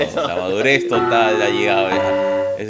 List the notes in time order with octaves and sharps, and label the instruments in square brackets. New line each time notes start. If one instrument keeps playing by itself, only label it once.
[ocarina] F4
[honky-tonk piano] B2 F#4 E6
[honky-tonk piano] G2 [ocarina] C#5